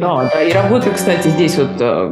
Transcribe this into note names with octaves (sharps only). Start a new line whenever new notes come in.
D5
G2 A#2 F3
F#2 F3 F#4 B4 D5 G5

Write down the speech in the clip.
Да, да, и работа, кстати, здесь вот, э,